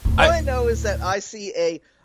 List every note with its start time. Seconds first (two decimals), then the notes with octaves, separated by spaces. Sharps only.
0.05 D2 A2